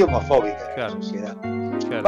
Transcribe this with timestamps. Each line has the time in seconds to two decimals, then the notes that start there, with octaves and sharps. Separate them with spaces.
0.07 E2 D3 F5 G5 D7
0.39 G#4 C#5 D#5 F#5
0.88 G3 A3
1.42 G#2 A#3 F#4 F5 C7
1.70 C4 D4 D#4 F4 G4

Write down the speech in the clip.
homofóbica era Claro. la sociedad. Claro.